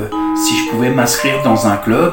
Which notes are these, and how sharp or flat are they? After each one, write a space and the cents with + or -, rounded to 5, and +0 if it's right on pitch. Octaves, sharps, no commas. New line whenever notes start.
D#4 +25 G#5 +0 B5 +15
A#4 +0 A5 +0
D5 +30 C6 +0